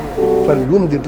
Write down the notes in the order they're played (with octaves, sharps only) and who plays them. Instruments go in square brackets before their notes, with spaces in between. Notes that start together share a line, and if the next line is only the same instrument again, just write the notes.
[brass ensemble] C3 G3 F#4 A4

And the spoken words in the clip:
فليمدد